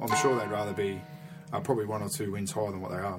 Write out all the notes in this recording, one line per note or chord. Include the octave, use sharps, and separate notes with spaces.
D#4 A4 F#5 C6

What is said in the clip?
I'm sure they'd rather be uh, probably one or two wins higher than what they are.